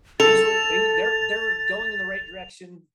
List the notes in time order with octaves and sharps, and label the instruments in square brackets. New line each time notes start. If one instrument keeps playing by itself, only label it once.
[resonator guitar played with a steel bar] A4 [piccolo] A6 [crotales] F7